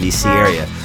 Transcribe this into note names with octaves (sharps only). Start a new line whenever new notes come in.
C#4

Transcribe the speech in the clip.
D.C. area,